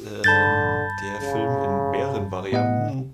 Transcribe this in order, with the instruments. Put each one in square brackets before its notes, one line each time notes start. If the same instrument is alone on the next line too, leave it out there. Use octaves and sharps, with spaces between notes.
[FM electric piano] G2 B5 [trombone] D3 [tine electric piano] A5 G6 A6
[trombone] C#3
[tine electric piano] A2 D#5 F#5 [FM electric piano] B3